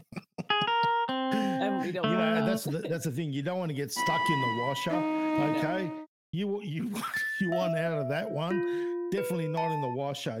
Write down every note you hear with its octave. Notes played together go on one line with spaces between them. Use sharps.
G#4
A#4
C4
A3
B5
D#4
A6
E5
F4
B4
A5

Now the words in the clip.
and we don't you know that. that's the, that's the thing you don't want to get stuck in the washer okay you you you want out of that one. Definitely not in the washer.